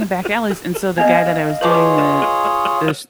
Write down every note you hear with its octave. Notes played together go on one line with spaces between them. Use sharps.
B3 D#5 F5
F4 G#4 B4 C#5 A5 D6